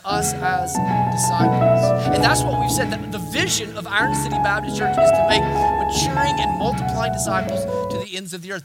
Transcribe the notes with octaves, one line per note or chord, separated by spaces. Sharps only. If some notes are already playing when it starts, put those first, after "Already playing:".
E2 C#3 G#3 B3 E4 F#5
F#5
B2 F#3 B3 A5
G#5
A5
A5
B2 F#3 A3 E4 F#5
E5
D5
C#2 B2 G#3 B3 D4 F#5
G#5
G#5
G#5
G#2 E3 A3 D4
A2 E3 A3
C#2 C#3 E3 G#3 D4 A5
G#5
C#3 G#3 B3
F#5
E5
G#5
C#2 C#3 E3 A5
G#5
A5
G#5
D2 C#3 E3 G#5
A5
G#5
C#2 B2 F#3 A3 G#5
F#5
E5
F#5
G#2 F#3 A3 E4 E5
C#5
B4
A2 B4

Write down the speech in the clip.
us as disciples. And that's what we've said. The vision of Iron City Baptist Church is to make maturing and multiplying disciples to the ends of the earth.